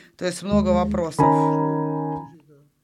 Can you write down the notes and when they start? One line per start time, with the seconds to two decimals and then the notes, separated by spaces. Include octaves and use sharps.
0.51 D#2 G#3
1.19 D#3 C#4 G#5 A#5 B5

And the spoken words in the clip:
То есть много вопросов.